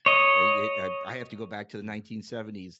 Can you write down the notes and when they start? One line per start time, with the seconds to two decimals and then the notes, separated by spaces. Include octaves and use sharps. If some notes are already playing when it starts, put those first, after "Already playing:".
0.06 C#5 D#5